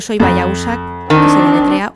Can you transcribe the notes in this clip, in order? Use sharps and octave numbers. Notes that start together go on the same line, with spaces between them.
F2
D#3 C4 D4